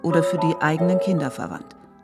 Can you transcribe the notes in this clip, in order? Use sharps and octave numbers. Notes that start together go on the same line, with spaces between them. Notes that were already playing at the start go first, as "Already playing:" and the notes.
F4 C#5 B5 C#6 D#6 E6
C5 E5 A5 B5
A4 A#4 C#5 D5 E5 G5
D#6